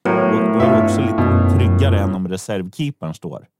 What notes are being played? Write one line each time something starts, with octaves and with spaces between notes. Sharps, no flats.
A2 F#3 B3 A#4
G2 A3 B3 F4 E5
F#2 B2